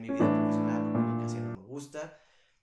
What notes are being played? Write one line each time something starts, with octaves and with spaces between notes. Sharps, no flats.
C#4
A2 E3 D4
A#2